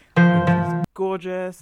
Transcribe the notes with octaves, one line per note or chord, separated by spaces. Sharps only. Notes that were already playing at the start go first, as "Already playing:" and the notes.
F3 C5
F3